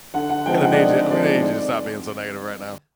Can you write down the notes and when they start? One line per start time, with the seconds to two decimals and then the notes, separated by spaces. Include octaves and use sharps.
0.14 D3 F#5
0.29 F#5
0.46 F3 G#3 C4 D#4 G5
0.62 F#5
0.72 D5
0.78 D3 D#5
1.10 F3 G#3 C4 D#4 D5
1.42 D5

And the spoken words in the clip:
gonna need you. I'm gonna need you to stop being so negative right now.